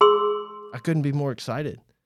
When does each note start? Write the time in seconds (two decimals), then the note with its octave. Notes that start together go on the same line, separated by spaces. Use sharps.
0.01 G#4 C6 E6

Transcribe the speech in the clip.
I couldn't be more excited.